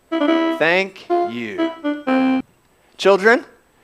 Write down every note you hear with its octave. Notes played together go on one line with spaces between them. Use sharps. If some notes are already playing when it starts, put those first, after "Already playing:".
E4
D4
E4
F4
E4
D4
C4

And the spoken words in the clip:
Thank you. Children,